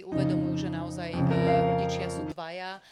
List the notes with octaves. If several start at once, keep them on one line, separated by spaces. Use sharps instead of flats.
F2 C#3 D#4
F2 C#3
A#4
F5
D#3